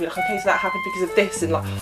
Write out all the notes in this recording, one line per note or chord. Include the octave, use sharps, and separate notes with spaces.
F#5
C6
A4
G2